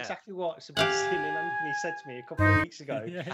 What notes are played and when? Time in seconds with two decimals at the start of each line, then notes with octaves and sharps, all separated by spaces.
0.77 G4 F5 F#5 G#5
2.39 G2 D#4 C5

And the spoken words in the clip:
exactly what Sebastian and Anthony said to me a couple of weeks ago yeah.